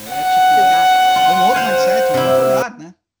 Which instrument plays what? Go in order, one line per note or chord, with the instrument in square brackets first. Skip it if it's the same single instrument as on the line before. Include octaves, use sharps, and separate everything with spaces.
[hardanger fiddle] F#5
[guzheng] F4
C5 F5 G#5
C3 E4